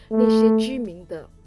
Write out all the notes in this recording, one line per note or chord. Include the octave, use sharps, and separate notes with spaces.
A3